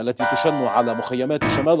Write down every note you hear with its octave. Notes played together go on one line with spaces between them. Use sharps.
D5 F5 G5 A#5 B5 F#6
G#1 A#2 D#4 E4 C#7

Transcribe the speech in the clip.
التي تشن على مخيمات شمال